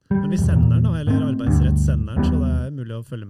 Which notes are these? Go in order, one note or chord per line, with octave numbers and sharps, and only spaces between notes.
G3
E1 E2
E2 A#2
A2 C4
D2 G2
D#2 F#3 G3 B3